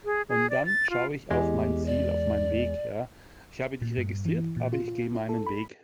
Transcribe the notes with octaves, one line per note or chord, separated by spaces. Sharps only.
G#4
G#4
D5
A6
F4
E2 G#3 G4
D5
A#2
G2
E3
A#2
F4
F4
E4
A4
B5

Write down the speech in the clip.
und dann schaue ich auf mein Ziel, auf meinen Weg. Ja. Ich habe dich registriert, aber ich gehe meinen Weg.